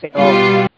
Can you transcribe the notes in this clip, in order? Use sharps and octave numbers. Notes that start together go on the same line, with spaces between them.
B2 G3 B3 F4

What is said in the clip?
Ya, pero